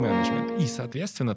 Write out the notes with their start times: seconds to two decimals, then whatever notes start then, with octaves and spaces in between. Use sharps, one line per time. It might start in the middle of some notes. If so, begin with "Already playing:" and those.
Already playing: A#2 F3 G#3 C#4 A#4
0.10 A#3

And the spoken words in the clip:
менеджмент. И, соответственно,